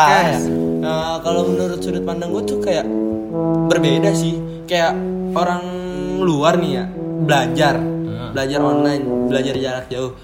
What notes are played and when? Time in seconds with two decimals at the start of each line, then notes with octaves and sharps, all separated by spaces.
0.19 E2
1.24 F#2
1.75 F#2
2.28 G#2
2.79 A2
3.31 E3
4.87 F#3
5.91 D3
6.43 F#3
6.95 E3
8.52 D3
9.04 B2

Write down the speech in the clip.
podcast. Nah, kalau menurut sudut pandang gue tuh kayak berbeda sih. Kayak orang luar nih ya belajar, Hmm. belajar online, belajar jarak jauh.